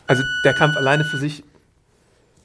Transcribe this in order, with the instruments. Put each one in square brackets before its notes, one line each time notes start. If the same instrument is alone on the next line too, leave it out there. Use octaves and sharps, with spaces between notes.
[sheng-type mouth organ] F#6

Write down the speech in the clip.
Also der Kampf alleine für sich.